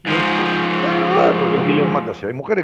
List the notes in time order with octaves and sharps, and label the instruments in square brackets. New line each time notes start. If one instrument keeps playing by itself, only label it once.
[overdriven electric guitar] G#2 F3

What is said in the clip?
no sé. Bueno, bárbaro, ¿qué más Hay mujeres